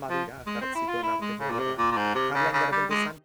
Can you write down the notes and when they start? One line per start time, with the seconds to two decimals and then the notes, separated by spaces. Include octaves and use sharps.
0.10 F3
0.46 G#3
0.61 C4
0.75 E4
0.88 F4
1.03 E4
1.21 G#3
1.40 C#3
1.50 A#2
1.59 C3
1.78 A#2
1.92 A#2
1.97 G#2
2.15 C3
2.35 C#3
2.54 C#3
2.72 G3
2.90 G#3